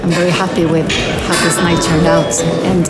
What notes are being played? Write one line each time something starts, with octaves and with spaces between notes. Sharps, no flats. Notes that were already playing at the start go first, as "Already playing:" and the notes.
F4
A4
C#4
E4
F#2
D5
G#5
E3
C2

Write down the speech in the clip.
I'm very happy with how this night turned out. And